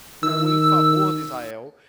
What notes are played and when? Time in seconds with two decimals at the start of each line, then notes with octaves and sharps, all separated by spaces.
0.23 D#3 E6